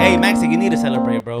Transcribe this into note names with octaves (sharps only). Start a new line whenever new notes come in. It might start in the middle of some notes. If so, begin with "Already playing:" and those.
Already playing: A#3 C4 D4 E4
C4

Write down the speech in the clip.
Hey, Maxi, you need to celebrate, bro.